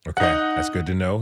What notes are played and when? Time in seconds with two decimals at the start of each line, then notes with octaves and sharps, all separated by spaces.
0.17 F#5
0.20 D#4
0.23 D#5